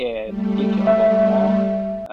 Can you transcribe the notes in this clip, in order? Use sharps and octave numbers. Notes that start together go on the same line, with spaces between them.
G3 A3
E5